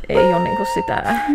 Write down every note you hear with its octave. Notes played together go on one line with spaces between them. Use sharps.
A4 C5 A#5
G#5